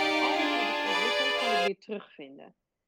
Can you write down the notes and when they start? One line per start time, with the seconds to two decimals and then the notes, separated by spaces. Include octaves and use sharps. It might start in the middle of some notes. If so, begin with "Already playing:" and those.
Already playing: D#4 G4 D5 F5
0.36 D4 F4 G#4
0.86 G#4 B4 D5
1.37 G#4 C5 F5